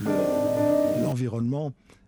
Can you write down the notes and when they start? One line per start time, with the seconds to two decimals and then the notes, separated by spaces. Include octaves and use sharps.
0.05 C3 D#3 G#3 D4
0.18 C4
0.30 D4
0.43 D#4
0.57 D4
0.69 D#4
0.82 G#2 G3 A#3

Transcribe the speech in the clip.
l'environnement